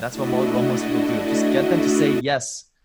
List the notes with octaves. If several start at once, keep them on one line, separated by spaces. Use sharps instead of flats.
A3 D4 E4 F#4 D#5